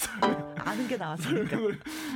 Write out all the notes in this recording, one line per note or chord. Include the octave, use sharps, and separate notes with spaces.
D3 G4 B5